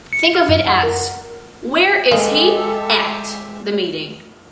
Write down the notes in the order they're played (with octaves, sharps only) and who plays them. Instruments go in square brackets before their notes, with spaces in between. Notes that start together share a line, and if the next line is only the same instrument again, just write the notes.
[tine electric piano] C#7
F6
F#2
F#5
A#4
[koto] G#3 [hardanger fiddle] G4 E5 [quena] A4 [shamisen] F5